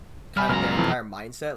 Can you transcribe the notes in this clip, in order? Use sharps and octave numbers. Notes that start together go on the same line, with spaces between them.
G3 G#5 B5 F6
C#2 F#2 B2 A#5 F6
F2 E3